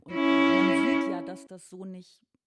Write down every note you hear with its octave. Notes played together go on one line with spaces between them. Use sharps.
C#4 E4